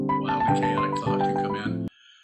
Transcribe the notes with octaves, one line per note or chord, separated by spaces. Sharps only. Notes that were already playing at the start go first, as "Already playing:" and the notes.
Already playing: D3 G3 C4
B5
A5
A5
D3 G3 B3 G5
A5
C6
B5
D3 G3 B3 A5
G5
G5
B5
A2 F3 A3 C4